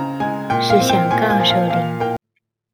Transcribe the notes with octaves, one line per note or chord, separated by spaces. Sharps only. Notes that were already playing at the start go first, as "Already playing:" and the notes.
Already playing: C#3 C4 A#5
G#3 G#5
A#2 G5
F5
C4
G5
A#2 G#5
G#5
F3
F5
A#2 F5
A#3 G5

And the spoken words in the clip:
是想告诉您，